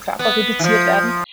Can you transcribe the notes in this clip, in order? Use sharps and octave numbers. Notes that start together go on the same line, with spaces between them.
B3
E3
F3